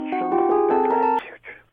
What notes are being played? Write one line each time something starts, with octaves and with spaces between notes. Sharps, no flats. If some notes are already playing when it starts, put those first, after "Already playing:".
Already playing: C4 D#4
F#4 F#5
F4 G4 G5
G#4 G#5
C4 A4 A5
A#4 A#5
A5